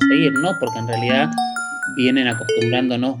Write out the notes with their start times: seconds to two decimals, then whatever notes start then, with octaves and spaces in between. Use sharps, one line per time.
0.01 C#4
0.36 F6
0.67 A5
0.93 G5
1.09 A#3
1.38 F#5
1.56 F6
1.83 F#6
2.32 F#6
2.49 A4
2.62 F4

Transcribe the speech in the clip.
seguir? ¿no? Porque en realidad vienen acostumbrándonos